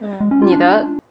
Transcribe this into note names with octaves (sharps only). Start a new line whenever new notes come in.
G#3
C#4
F4
D4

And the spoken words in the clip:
嗯，你的